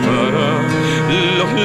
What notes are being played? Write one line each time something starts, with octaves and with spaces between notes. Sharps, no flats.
F3 G#3 C4